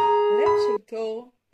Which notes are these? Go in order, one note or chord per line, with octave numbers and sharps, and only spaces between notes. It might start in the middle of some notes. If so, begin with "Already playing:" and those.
Already playing: G#4 A#5
B5